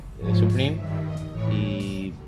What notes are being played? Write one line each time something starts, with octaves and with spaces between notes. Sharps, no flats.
G#2 F3 C#5
G2 D#3 E5
D#5
A2 E3 C#5
C#5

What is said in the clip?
eh, Supreme, y